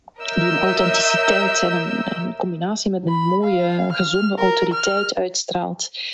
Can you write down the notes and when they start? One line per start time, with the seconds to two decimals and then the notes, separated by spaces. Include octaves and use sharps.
0.20 A#4 C#5 D#5 E5 E6 G6
3.08 B5
3.43 F5
3.93 F6
4.39 A#4
4.73 F6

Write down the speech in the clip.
die een authenticiteit en een, een, combinatie met een mooie, gezonde autoriteit uitstraalt,